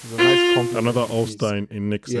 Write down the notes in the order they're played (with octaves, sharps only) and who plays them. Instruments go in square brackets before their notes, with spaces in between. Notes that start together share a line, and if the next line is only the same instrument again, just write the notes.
[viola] F4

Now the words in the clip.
He's a nice compliment. another All Star in, in Nixon.